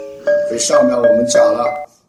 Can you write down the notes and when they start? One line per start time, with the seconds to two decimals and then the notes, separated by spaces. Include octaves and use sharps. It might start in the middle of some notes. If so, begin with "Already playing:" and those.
Already playing: D#4 G#4 C#5
0.27 D5
0.73 D5
1.04 D5
1.35 D5
1.66 F#5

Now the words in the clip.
所以上面我们讲了